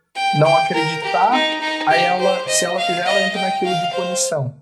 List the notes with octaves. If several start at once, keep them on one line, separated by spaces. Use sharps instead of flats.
G5
G5
A#4
G4
D#4
D#4
G4
C5
D#5
F5
D#5
G5
F5
C5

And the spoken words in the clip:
não acreditar, aí ela, se ela fizer, ela entra naquilo de punição.